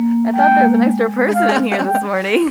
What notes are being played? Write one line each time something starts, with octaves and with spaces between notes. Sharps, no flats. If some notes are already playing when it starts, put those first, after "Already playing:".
Already playing: A#3
G#3 G5
A#3
A#3
G#3
F5
G5